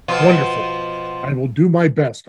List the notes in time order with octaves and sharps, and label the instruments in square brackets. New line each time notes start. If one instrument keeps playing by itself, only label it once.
[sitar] B2 F3 F4